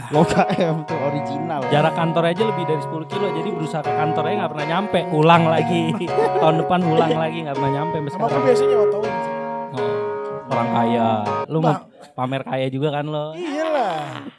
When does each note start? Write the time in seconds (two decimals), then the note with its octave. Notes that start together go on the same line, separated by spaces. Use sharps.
0.13 G#3 D#4 F#4 A#4
0.88 A#2 F#3 A#3
1.62 F#3 A#3 D#4
2.36 C#3 G#3 F#4
3.11 C#3 A#3 F#4
3.84 A#2 G#3 F#4
4.59 F#3 A#3 D#4 A#4
5.33 A#2 A#3 F#4
6.07 C#3 G#3 C#4 F#4
6.81 A#2 A#3 F#4
7.55 G#3 D#4 A#4
8.29 C#3 F#3 D#4 G#4
9.03 D#3 A#3 C#4 A#4
9.77 D#3 G#3 C#4
10.51 A#2 F#3 A#3 D#4
11.26 D#3 G#3 C#4 G#4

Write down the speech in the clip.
low KM tuh original ya. Jarak kantor aja lebih dari 10 kilo jadi berusaha ke kantornya nggak pernah nyampe ulang lagi tahun depan ulang lagi nggak pernah nyampe sampai Sama gue sekarang biasanya nyewa towing sih. Oh orang kaya lu mau pamer kaya juga kan lo Iyalah.